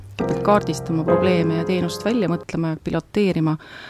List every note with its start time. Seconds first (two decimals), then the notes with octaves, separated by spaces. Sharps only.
0.19 C2 C3 F3 G4 A#4
1.08 G2 F3 G#4 C5